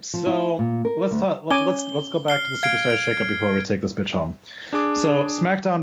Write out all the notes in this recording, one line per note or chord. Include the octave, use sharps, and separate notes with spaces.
F3
E4
A#2
A#4
D2
C#4 G#5 D6 G7
F6 C7 G7
F5 G#6 C7 D7
D7
D4 G#4 D6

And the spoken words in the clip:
so let's talk. Let's let's go back to the Superstars shakeup before we take this bitch home. So SmackDown